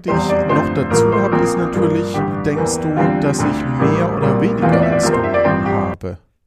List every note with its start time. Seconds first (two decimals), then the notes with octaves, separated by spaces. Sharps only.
0.08 F1 E2 C3 G3 C5
0.29 D5
0.49 G1 F2 D3 F3 A3 C5
0.90 A1 A2 F3 A#3 A#4
1.12 C5
1.31 A#1 A#2 F3 C4 A#4
1.73 G2 F3 A#3
2.14 A1 G2 D3 G4
2.55 E2 E3 A#3
2.96 E2 D3 G3 C4 F4
3.38 D2 D3 A3 C4
3.79 A1 A2 G3 A#3 E4
4.21 C2 A#2 G3 A#3
4.62 E1 E2 E3 A3 C4 F4
4.72 D5
4.82 E5
4.92 D5
5.03 F2 C3 F3 C4 A#4
5.13 C5
5.24 E5
5.34 D5
5.44 A1 G2 F3 C4 C5
5.65 G4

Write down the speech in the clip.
die ich noch dazu habe, ist natürlich, denkst du, dass ich mehr oder weniger als du habe?